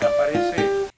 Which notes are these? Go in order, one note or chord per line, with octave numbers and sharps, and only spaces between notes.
D5
F4
G4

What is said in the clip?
aparece